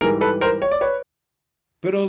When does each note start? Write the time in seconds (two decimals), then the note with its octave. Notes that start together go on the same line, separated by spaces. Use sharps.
0.01 G#2 E3 G3 G#4 A#4
0.21 A4 B4
0.41 A#4 C5
0.62 C#5
0.71 D5
0.81 B4 C#5